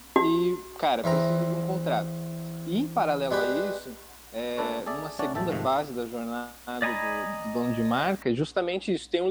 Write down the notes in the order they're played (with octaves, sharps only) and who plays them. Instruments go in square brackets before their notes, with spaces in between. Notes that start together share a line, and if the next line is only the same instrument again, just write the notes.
[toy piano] F#4
[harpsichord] E2 E3 C4 A#5
G#3 D4 G4 B4
[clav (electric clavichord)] A3 D4 A4 B4 C#5
G#4 A4 D5 E5
A3 C#4 D4 F#4 C#5 D5
A1 E2 A4 E5 G5 A5
G#2 C3 D#3 F3 A3
[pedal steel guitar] D5 D#5 G#5 A#5 B5